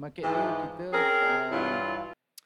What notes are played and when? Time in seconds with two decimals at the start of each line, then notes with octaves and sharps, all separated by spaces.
0.23 G#2 E3 F3
0.93 C4 C#4 G#4 A#4
1.51 G2 E3 F#3 E4 F4